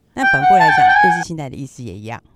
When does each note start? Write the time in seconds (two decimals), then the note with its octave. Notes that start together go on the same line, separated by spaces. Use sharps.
0.23 G5
0.42 F#5
0.60 A5
0.69 G5
0.78 F#5
0.88 G5
0.96 G#5